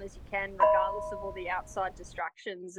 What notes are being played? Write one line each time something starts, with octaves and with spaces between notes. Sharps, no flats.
D#5 B5 C6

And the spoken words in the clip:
as you can regardless of all the outside distractions.